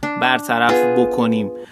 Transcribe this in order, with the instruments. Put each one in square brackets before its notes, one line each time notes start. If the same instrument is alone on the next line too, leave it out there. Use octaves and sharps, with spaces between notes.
[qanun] D4
B3 F4 G#4